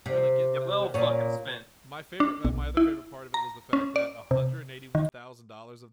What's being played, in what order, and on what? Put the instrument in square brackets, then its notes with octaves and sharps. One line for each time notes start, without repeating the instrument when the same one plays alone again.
[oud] C3
A#2 C#4
[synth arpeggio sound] D4
B1
E4
A#5
C#4
D5
C3
D#3